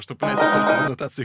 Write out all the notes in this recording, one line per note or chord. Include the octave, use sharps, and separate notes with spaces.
G#3
D#4 A#4 D#5
G#3
D#4 A#4 D#5